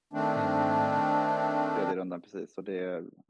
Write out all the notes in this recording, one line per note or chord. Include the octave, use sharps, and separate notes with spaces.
D#3 A3 C4 D4